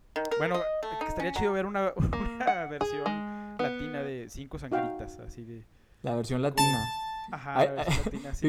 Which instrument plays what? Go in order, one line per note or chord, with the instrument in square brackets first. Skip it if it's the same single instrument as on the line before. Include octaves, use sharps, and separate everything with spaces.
[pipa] D#3
A#4
D#5
A3
D#4
C#4
F#3
[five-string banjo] A#3
F#5
G#4
G#3
B3
[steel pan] D#4 F#4 F5 G5
[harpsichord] A5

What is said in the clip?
Bueno, que estaría chido ver una, una versión latina de Cinco Sangritas, así de... La versión latina. Ajá, Ay, la versión latina, sí.